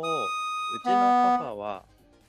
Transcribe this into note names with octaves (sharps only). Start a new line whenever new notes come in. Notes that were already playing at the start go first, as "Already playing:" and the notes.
D#6
B3